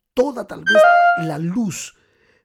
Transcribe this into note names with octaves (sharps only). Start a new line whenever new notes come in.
G6
D#5
F5